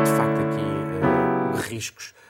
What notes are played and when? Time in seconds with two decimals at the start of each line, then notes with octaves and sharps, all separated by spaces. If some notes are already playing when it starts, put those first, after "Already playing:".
Already playing: D3 A3 C#4 E4 A4
1.01 C#3 F#3 B3 E4 G4